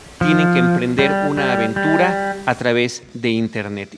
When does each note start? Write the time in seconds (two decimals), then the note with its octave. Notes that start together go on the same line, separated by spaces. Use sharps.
0.21 F3
0.99 G3
1.37 G3
1.76 G3